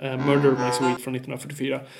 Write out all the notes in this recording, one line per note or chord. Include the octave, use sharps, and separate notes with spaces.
D2
B2
F3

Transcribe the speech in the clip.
Eh, Murder My Sweet från 1944.